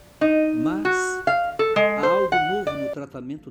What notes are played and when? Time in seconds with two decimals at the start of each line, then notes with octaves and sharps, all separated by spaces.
0.21 D#4
0.85 F#4
1.27 F5
1.59 A4
1.76 G#3
2.03 C5
2.32 F#5
2.67 D5